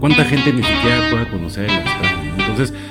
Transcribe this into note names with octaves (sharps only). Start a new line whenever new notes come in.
B3
C#4
D#4
C#4
D#4
E4
G4
G4
G4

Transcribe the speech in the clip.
¿Cuánta gente ni siquiera pueda conocer el astral? Entonces,